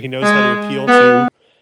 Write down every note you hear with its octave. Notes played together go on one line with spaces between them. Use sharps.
G#3
B3